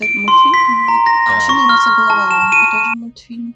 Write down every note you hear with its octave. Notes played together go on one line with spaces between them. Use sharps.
D7
C6
B6
A#5
A#6
C#6
F6
A5
E7
D#7